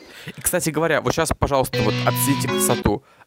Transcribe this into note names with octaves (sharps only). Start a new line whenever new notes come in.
B2 G3 B4
F#3 B3
F3 B5
G#3 C4 F#4 C#5
B3 G4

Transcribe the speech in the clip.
И, кстати говоря, вот сейчас, пожалуйста, вот оцените красоту.